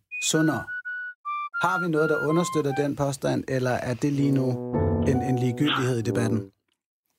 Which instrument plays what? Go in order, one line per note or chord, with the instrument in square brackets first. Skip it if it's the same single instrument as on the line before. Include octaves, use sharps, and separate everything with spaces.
[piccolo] D#7
F#6
F#6
F#6
D6
F6
F6
C6
G5
[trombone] B2
[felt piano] F#1 D#2 A4
F#5
[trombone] G2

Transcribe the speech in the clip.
sundere? Har vi noget, der understøtter den påstand, eller er det lige nu en, en ligegyldighed i debatten?